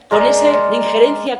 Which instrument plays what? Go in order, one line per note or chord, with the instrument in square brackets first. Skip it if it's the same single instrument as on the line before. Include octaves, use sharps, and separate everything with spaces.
[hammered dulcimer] G#3 A#4 D5 A#5